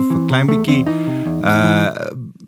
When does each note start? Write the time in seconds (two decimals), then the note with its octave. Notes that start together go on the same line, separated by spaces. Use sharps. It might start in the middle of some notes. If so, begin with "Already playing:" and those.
Already playing: C4
0.10 E3
0.30 C3
0.48 E2 A3
0.68 E2 C4
0.86 E3 D#4
1.07 C3
1.26 E2
1.44 E2
1.64 E3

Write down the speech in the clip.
of 'n klein bietjie uh